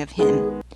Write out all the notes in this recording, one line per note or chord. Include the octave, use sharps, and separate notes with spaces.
D#3 G#3 B3 G#4